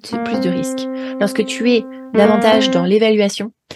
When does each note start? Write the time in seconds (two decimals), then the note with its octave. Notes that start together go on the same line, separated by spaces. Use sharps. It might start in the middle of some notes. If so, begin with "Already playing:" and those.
0.13 A#3
0.34 C4
2.14 A3
2.24 A#3
2.52 C4